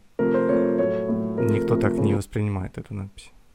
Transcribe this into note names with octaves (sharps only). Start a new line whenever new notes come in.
C3 F3 A3 A#4
C5
C3 F3 A3 C#5
A2 F#3 A3 C#5
A2 F#3 A3
C3 F3 A3 A#4
C3 F3 A3
C#3 F3 A3